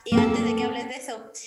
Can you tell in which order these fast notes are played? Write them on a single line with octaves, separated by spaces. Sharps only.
A#3 C4 A4